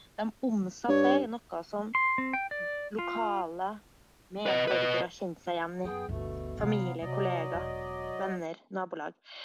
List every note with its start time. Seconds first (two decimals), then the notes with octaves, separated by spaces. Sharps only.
0.88 G2 C#5
1.95 C6
2.18 C4
2.33 G5
2.51 D5
2.99 F4
4.46 B4 D#5
4.68 B4 D#5
5.84 F#2 B3 G#4 G5
6.09 G1 D2 B2 A3
6.59 C3 E3 F#3 B3 F5
7.02 C3 F#3 D5 D#5
7.54 E1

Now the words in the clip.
De omsatte det i noe som lokale medborgere kjente seg igjen i. Familie, kollegaer, venner, nabolag.